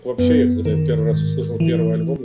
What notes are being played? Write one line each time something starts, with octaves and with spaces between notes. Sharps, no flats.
F#2 B3 B4
D#3 A#4
G#2
E3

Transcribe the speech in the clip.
вообще, я когда я первый раз услышал первый альбом,